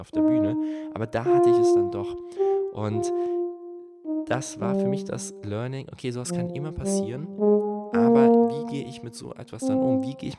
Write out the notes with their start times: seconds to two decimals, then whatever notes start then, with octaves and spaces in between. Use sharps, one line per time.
0.15 D#4
1.26 F4
2.38 G4
2.93 F4
4.05 D#4
4.60 G3
6.28 F3
6.83 G3
7.39 G#3
7.94 A#3
9.62 C4